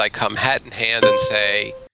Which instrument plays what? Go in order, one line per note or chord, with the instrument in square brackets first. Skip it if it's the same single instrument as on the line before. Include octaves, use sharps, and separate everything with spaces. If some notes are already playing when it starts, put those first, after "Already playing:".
[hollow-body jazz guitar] C5